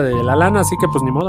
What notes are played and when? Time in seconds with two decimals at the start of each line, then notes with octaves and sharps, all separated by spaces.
0.13 G2 D3 F3 C4 C6
0.29 A5
0.46 A#5
0.63 A#5
0.78 D2 D3 A3 C6
0.96 A#5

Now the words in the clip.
de la lana, así que pues ni modo,